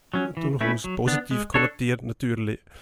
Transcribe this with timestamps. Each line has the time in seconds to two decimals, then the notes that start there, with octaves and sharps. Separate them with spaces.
0.14 F#3 C#4
0.37 E3
0.61 A3 C#4 E4 B4
0.84 F#3
1.07 B3 D4
1.31 G#3
1.54 D4 A4 C#5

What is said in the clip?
durchaus positiv konnotiert natürlich.